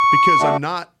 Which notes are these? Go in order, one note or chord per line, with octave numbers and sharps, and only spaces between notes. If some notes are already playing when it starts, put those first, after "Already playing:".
Already playing: C#6
A3 D4 F#4